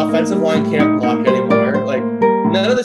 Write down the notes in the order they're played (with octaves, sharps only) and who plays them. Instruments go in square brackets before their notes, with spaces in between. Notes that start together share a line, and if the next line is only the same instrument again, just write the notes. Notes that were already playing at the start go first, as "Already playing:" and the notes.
Already playing: [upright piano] A2 [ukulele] D#4
[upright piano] A#3
G3
A2
[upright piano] A2 [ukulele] D#4
[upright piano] A#3 [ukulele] D#4
[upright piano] G3 [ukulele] C5
[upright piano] A2 [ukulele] A#4 D5
[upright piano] A2 [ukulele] C5
[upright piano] A#3
[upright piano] G3 [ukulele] A#4
[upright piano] A2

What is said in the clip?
offensive line can't block anymore. Like, none of the